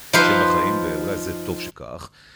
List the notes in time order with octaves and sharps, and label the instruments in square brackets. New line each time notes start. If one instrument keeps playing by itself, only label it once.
[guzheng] F3 D#4 B4 C5